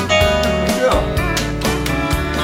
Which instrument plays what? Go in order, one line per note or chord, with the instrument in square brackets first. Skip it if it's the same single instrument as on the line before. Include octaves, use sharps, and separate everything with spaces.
[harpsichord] D#5 F5 G#5 C#6 D#6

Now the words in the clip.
Dankjewel.